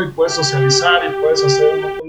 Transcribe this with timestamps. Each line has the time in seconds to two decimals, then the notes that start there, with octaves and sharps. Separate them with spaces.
0.27 G4
1.35 G4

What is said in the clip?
y puedes socializar y puedes hacer un montón